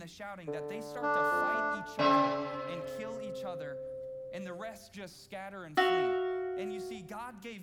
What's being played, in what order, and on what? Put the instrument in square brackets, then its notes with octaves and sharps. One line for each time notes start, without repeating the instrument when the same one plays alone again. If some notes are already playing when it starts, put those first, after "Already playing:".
[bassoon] D3
[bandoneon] D4
[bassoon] F2
A3
[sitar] C#3 C4 E5
[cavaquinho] F#4 E5 F5